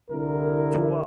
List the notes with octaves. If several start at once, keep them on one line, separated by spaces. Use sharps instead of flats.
C2 D3 E4 A#4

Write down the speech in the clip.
Tua